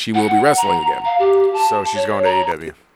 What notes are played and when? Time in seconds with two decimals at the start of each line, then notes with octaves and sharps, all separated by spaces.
0.15 F#5
0.57 A#5
1.05 F5
1.19 G4
1.53 A5
1.96 C#5
2.24 A#5